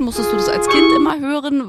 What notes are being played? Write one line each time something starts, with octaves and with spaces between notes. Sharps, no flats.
F4 G#4
E4 G4 C#6